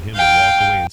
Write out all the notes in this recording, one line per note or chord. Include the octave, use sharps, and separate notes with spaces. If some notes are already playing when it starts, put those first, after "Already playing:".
F5 G5